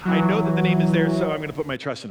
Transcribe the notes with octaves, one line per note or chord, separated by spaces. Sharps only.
E3 F#3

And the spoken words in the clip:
I know that the name is there, so I'm going to put my trust in